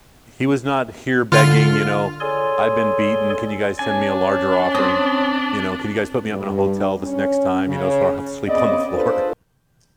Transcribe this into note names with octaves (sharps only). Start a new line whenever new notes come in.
D3 F4
G#4 A4 C#5 D5 G#5 C6
C#4 D4 G#5
C4 D#6
G2
C#4
C#3
C#3 B3 C4 D5 D#5
D4 F4 G#4 A4 B4 C5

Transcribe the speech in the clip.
he was not here begging, you know, I've been beaten. Can you guys send me a larger offering? You know, can you guys put me up in a hotel this next time, you know, so I don't have to sleep on the floor?